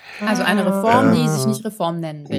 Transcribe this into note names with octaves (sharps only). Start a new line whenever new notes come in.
G#3
B3
G#3
G3
F3
D#3
C3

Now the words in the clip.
Also eine Reform, äh, die sich nicht Reform nennen will.